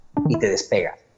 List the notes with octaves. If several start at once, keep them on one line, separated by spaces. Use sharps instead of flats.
D4
D#3
E4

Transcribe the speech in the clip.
y te despega.